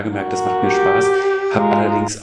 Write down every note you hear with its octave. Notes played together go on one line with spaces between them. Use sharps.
F#4 A#4
G4
G#3 F4 A#5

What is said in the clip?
gemerkt, das macht mir Spaß, habe allerdings